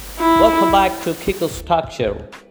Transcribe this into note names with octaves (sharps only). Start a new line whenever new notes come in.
E4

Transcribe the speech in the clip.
Welcome back to Kiko's Talk Show.